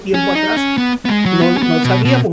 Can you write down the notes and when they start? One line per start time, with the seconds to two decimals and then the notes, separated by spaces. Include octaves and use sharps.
0.14 C#4
0.35 D#4
0.56 C#4
0.78 B3
1.05 B3
1.09 G#3
1.26 F#3
1.41 B3
1.57 C#4
1.63 B3
1.84 B2
2.05 B2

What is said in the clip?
tiempo atrás, no, no sabíamos